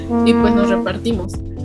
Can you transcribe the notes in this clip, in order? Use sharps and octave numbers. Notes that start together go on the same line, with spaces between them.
A#3